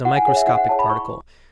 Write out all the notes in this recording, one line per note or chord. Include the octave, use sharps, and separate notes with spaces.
E4 F#5
G#5
G#4 C#5 F#5
E5
E4 F#5
F#5
G#4 C#5 A5
B5
E4 C#6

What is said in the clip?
a microscopic particle.